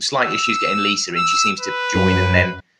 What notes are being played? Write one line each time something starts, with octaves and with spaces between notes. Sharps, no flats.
E6
E6
B4
F#2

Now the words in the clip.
slight issues getting Lisa in. She seems to join and then